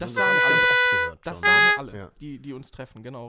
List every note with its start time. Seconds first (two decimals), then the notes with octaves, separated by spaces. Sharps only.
0.18 B4
1.44 G#4